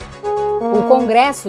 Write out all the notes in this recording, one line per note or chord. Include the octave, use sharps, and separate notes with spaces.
G#4
A#3